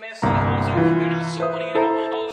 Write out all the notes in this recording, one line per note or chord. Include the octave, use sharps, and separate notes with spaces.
G1 C2 A#3 A#5
E3 F4
B4 C5 E5 D#6
E4 A4 C5 E5 A#5